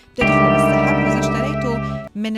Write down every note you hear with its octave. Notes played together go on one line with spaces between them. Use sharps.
C#2 D3 D#3 G3 G4 E5